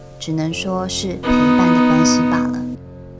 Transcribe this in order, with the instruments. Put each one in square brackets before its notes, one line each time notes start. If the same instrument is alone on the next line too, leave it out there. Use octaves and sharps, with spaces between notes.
[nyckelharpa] B3 D#4